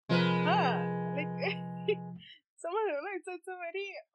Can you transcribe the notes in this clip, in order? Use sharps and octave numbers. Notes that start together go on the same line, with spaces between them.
C3 F3 G#3 A#4 B4